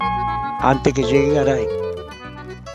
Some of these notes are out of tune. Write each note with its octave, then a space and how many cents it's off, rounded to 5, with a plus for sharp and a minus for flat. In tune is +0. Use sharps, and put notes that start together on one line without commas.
G#5 +0 C#6 -40
A4 +0 C5 +15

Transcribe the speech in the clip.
antes que llegue Garay.